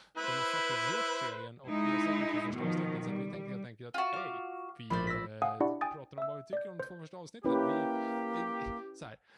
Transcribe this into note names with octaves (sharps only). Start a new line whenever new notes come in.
E4 B4 C5
G#3 D#4 E4
B2 D#3 F3
G3
F4 F#4
F5 D6
A#1 C5 D5 B5
E6 A#6 B6
F5 F#5 G#5 D#6
D4 E4 G4 D5 F#5 C#6
G5 G#5 D#6 A6
E5 E6
D5 G6
C5 G6
A#3 C#4 E4 G4 B4